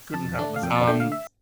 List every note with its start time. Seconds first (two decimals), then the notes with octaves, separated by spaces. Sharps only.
0.14 F2 A5
0.39 D3 A3 D4
0.56 F5
0.62 F2 G5
0.76 A5
0.87 D3 A3 D4 G5
1.00 F5
1.12 E5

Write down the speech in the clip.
Couldn't help myself. Um,